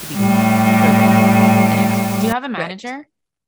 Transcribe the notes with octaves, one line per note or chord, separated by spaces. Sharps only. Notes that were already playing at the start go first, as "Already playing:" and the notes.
A2 G3